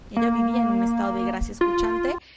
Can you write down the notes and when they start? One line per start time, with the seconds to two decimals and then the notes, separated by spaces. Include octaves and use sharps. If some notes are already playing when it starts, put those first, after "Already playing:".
0.16 A#3
1.61 F4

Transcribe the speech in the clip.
Ella vivía en un estado de gracia escuchante